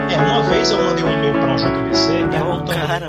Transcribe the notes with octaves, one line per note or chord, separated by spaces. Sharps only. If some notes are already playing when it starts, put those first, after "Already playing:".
Already playing: D3 A3 C#4 G#4
D3 A3 C#4 G#4
F#3 B3 E4
F#3 B3 E4
E3 A3 C#4
E3 A3 C#4
A2 F#3 C#4 E4
A2 F#3 C#4 E4
E2 D3 F#3
E2 D3 F#3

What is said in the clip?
É, uma vez eu mandei um e-mail pra JBC É perguntando. cara, né?